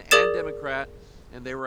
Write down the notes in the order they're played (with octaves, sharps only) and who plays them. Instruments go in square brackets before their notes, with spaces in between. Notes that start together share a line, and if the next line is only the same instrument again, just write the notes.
[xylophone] G#4 A#4 D5 D#6 A6 E7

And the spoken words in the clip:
and Democrat, and they were